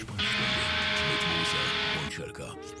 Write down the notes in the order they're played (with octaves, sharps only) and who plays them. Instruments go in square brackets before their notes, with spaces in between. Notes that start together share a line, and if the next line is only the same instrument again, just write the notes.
[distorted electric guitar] G#3 A3